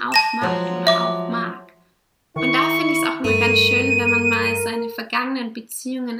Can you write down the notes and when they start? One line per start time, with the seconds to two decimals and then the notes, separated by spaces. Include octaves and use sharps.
0.12 A5 A#6 E7
0.41 F3 F#3 G#3
0.87 E5 D6
2.36 D#3 E4 C#6
3.24 G2 A3 A#4 D#7